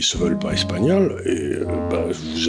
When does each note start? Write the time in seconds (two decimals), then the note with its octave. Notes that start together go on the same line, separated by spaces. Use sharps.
0.15 E3 G3 G#3
0.51 F#2
1.62 F2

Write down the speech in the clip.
se veulent pas espagnols. Et ben, vous